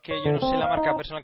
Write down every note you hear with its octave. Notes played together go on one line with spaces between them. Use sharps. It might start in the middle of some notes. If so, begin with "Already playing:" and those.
C#5
D3
C4
F5
D#4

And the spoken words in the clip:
que yo no sé la marca personal